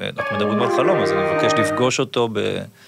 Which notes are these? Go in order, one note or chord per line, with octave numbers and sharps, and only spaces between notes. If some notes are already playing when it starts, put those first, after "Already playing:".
C#5 D5 G#5
G#3
F4 G4
D#3
D4 D#4 D#5